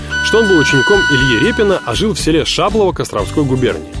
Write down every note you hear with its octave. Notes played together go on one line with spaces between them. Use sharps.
B5 F#6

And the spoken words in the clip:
что он был учеником Ильи Репина, а жил в селе Шаблово Костромской губернии.